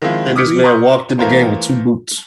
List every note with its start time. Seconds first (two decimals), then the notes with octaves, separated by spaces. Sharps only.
0.02 D#3 F3 G#3 C4 E4 F4
0.36 D6 D#6 F6 B6 C#7 D7
0.64 A#5 C6 C#6 D#6 G6
1.19 E3 A3 A#3 A#4 C5